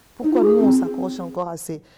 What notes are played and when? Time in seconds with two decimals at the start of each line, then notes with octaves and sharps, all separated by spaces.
0.24 D#4
0.33 F4
0.42 G#4
0.59 C4